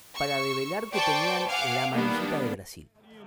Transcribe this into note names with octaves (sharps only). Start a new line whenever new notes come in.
C#6 E6
B4 C5 D5 G5 A5 C#6
F5 F#5 G#5 D6 F6
D#3 G3 A#3 B3 D4